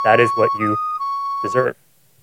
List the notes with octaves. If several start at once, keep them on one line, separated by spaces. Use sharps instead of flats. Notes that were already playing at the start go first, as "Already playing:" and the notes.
Already playing: C#6
D#6
C#6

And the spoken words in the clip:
That is what you deserve.